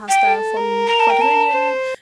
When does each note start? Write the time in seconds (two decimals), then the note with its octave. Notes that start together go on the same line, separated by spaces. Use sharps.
0.09 G5
0.25 A4
0.56 A#4
0.87 A#5
1.00 A5
1.10 G5
1.21 A5
1.51 C5